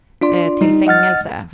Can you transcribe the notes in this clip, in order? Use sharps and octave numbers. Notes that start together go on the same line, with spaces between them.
D4 F4 D5 C6
G3 D#4
D#5 F#5 F6 A6